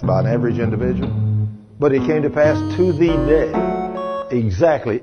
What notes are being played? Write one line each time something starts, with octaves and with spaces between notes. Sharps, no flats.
G2 C3 F3
D3 B3
G#2 B2 G3 A3
D#1 C#2 A#2 F#3
G#2
B2
G2 C#3 D#4
G1 D#3 F4 D5
F3 F#3 A3 F#5
C#5 C#6